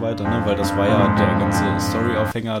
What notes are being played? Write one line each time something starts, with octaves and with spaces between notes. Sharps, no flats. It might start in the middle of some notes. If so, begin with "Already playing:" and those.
Already playing: G2
F2
G2
A#2
F2 G#2
F2
G2
F2